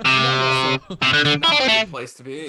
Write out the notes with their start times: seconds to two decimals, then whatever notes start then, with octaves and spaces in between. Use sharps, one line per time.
0.06 C3
1.03 C3
1.13 D3
1.25 D3
1.44 E4
1.52 D4
1.60 C4
1.68 A3